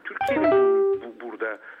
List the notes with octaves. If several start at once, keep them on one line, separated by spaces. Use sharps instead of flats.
G5
C#5
D#4
E5
G4